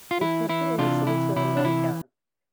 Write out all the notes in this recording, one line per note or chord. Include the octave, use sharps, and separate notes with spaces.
F4
E3 E4
E3 E4
C3 D4 F4
E3 E4
C3 E4
D4
E3 E4